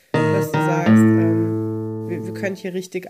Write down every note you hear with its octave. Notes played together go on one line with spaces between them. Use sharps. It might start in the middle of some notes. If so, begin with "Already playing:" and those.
D#3
D#3
A2